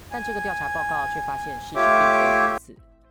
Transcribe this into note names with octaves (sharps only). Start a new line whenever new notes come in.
G#5
A3 F4 G4 C#5 E5 D6